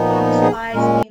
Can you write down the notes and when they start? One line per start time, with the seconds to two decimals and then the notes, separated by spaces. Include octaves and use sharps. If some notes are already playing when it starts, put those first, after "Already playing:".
Already playing: A#2 F3 B3 D#4
0.09 F#4
0.42 G#4
0.73 A#2 G#3 C#4 A#4